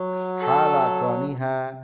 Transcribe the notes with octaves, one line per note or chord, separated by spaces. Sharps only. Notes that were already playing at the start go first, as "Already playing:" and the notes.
Already playing: F#3
A4